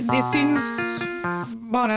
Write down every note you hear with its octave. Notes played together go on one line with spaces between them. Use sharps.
B2
G#4
A#3
F4
F4
F3